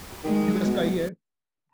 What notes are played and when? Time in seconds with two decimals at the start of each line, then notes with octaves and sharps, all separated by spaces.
0.24 D#3 G#3
0.65 B2